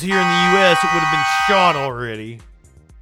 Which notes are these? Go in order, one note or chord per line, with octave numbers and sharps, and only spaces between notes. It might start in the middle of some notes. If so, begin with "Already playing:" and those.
G5 A#5 B5 C#6 D#6 F#6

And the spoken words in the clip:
here in the US, it would have been shot already.